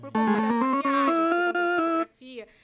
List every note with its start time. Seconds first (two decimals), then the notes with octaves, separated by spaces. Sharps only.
0.15 A3
0.27 G#3
0.38 A3
0.50 A#3
0.61 C4
0.73 C#4
0.85 C#4
1.08 E4
1.31 F4
1.55 F4
1.78 E4